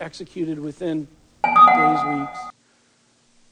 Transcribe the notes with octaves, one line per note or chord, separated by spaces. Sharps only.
G#5
D#6
F#5